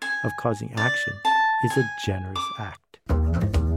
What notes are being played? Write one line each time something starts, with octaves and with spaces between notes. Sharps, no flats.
G#5
D5
A5
G#5
D6